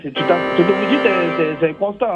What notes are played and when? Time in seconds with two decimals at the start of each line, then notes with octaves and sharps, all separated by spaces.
0.15 A2 D#3 G3 C4